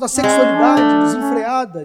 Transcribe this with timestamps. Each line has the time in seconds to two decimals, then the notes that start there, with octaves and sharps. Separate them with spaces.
0.13 C4
0.23 G#3
0.34 C#4
0.56 D4
0.77 A3
1.19 C#4